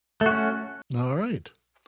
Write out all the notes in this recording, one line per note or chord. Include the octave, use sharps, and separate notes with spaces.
A3 C#4 F#4